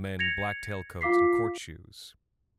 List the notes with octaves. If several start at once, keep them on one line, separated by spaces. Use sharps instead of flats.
G#6 A#6 C#7 F7
F4 F5 D6 B6 C7